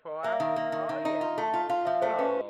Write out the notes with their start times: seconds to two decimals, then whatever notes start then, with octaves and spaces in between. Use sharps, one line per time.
0.23 A#3 E5
0.32 F5
0.40 D#3 E5
0.56 A#3
0.72 D#3
0.89 D#3
1.05 D#4
1.21 F4
1.38 A3
1.54 F4
1.69 F4 F5
1.85 F3 E5
2.02 A3 C5
2.19 C#4 B4